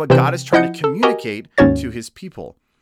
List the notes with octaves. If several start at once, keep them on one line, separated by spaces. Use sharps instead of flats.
C3 E3 C4 C5 G5 F#6
F3 E4 D#5 F#5 G6 C#7
A4
F#4 G4 A#4 D#5 G#5 A#5
D#2 G#2 C#4 F#4 C#5 A6